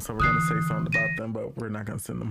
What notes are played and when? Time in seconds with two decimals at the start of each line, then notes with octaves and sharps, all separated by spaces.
0.20 D3 E3 D#6 F#6 C7
0.92 A#6 D#7